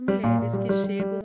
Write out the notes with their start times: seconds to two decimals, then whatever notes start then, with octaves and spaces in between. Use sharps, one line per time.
0.08 G3
0.23 A#2 A#3
0.39 A#2
0.53 G3
0.69 G3
0.84 G3
1.00 G3